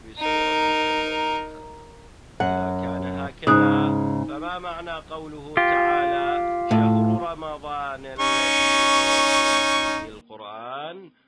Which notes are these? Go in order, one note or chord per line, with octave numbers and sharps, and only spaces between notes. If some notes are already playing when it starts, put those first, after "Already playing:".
D#4 A#4
F#2 F#5
G#2 C#3 D#4 D#6 F#6
F4 G4
A2
C#4 D#4 C#6